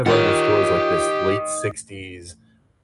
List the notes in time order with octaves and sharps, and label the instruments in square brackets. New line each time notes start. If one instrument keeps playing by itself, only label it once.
[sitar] D#3 [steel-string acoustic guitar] F4 A#4 C#5 [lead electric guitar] G4 F#5